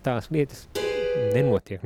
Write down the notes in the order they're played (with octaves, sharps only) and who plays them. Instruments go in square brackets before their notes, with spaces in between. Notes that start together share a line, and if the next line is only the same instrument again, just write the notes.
[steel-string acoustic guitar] G4 G#4 B4 C5 D5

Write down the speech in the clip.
tās lietas nenotiek